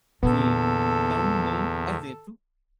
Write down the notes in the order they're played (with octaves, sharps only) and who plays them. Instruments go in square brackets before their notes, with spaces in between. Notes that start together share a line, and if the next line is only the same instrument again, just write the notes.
[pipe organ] E2 [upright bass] A#2 D3 [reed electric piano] B3 [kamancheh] A4